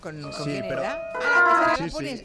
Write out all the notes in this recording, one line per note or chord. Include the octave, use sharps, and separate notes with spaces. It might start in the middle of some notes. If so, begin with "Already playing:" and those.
D#5
E5
D#5
B4
A#4
F4
E4
D#4